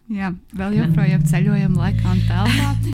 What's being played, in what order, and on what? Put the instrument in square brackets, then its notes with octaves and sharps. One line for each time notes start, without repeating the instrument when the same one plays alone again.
[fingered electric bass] D3 E3
A1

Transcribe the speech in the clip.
Jā, vēl joprojām ceļojam laikā un telpā.